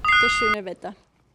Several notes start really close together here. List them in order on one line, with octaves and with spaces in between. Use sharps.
D#6 C7 F#6